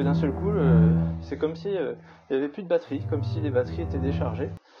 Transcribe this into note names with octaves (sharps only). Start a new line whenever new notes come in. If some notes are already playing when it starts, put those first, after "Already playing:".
Already playing: E2 G2
E2
G2 A#2
E2 G2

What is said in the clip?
d'un seul coup, c'est comme si euh, il n'y avait plus de batterie, comme si les batteries étaient déchargées.